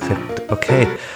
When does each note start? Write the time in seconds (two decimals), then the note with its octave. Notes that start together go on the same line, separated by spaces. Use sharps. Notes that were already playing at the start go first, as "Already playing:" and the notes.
0.01 F2 C#3
0.15 A#1
0.29 A#3
0.49 D#4
0.68 F#3 G3 F#4 A4 A#4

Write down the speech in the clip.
gesagt, okay,